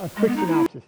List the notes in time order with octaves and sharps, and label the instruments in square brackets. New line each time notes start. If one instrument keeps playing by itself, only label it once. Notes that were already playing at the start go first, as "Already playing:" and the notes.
[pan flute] G#3
B3
D#4
E4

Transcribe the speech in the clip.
a, quick synopsis.